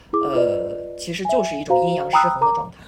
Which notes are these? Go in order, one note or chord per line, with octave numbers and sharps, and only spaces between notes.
E4 G#4 D6
F4 B4 D5 D#5
E5 G#5
F#4 C5 F5 A#5
G5 A#5 B5 D#6 E6 F#6
A#4 A#5 D6